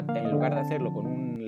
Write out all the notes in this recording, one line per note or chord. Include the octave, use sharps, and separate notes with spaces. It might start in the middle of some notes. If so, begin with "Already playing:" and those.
Already playing: A#2 D3 F3
A#3 F5
D#5
D3
G5
C4 A5
F3
D#4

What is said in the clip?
en lugar de hacerlo con un